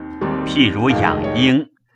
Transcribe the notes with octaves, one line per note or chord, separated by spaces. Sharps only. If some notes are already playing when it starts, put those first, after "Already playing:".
Already playing: D#2 D#3 C4 D#4
D#2 D#3 G3 C4 D#4
F1 F2 D#3 G#3 F5
D#5
C#5